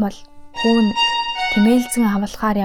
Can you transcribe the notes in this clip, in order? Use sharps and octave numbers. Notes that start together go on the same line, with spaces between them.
A#5
A#5
F#5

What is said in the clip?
бол хүүн тэмээлзэн авалахаар